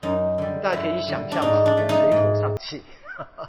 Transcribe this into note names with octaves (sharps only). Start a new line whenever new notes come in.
F#2 D#4
D3 G3
F#2 E4
D3 G3
D4
G#2 D#4
D4
F3 A3
D#4
G#2